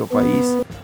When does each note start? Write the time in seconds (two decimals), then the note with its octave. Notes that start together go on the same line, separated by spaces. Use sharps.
0.12 B3